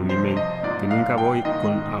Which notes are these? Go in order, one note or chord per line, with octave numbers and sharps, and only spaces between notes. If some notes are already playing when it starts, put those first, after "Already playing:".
Already playing: F2 C3 F3
C5
D#5
G#2 F3 D5
F5
G5
G#2 D#3 D#5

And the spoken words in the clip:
un email que nunca voy con, a